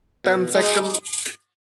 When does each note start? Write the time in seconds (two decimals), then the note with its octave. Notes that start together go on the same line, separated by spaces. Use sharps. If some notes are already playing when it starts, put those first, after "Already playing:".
0.24 B2
0.55 G#3 D#4